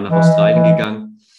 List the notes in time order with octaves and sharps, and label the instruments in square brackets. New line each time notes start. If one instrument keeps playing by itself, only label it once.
[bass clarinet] E3 [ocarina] D#5
[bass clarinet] E3